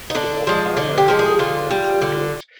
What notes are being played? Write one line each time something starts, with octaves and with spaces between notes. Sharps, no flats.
D#4
D3 D4
F3 G#3
D3 D#4
G4
F3 G#3
G#4
D3 F4
G3
D3